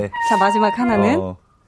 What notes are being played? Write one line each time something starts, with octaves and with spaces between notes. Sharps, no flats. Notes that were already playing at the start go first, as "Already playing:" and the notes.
A#5
F4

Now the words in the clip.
네. 자, 마지막 하나는. 어,